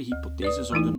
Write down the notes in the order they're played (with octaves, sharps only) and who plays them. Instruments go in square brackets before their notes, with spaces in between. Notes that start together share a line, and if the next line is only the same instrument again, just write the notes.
[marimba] D2
B4 D5 D#6
E3 A3 D#4 E4